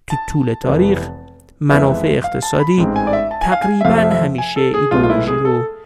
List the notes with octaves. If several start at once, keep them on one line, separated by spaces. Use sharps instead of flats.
A5
F1 F2 E3 B3
F2 E3 G#3 B3 E5
F5
A5
B5
A1 G#2 G#3 C4
G#5
D5
E5
A5
G#5
F5
G#5
E5
F2 C3 F3 A3 C4 F5
E5
E5
G#5
A4
G#4
B1 A2 G#3 B3 F4
F4
E4
G#4
A4